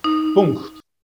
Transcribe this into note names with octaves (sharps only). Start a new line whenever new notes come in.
D#4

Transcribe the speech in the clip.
Punkt.